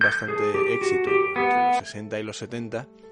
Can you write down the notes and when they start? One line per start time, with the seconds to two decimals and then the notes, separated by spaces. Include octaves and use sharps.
0.01 G6
0.28 G#4
0.54 G4
0.81 F#4
1.07 G4
1.36 B3